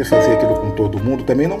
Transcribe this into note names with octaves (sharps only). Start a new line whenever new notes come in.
D#4 A4 D#5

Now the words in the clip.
ele fazia aquilo com todo mundo? Também não